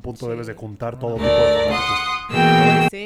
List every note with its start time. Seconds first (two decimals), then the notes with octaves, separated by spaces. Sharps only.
1.15 D2 A3 A#4 D5
1.68 F#5 C6 D#6
2.30 B2 E3 A#3 G#4 G5 E6